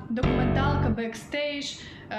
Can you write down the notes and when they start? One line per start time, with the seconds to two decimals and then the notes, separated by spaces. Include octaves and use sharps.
0.23 F#1 D2